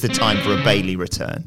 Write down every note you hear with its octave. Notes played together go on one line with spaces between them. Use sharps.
C4
C#4
C4
C#4
C4
C#3